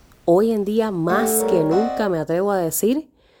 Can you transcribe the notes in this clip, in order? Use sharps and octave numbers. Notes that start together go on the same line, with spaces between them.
D3 A3 G4
G3 A#4 C#5
C4 F#4 D5 D#5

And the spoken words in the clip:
hoy en día más que nunca me atrevo a decir